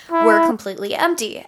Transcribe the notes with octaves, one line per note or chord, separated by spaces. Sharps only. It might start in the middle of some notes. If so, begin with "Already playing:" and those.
E4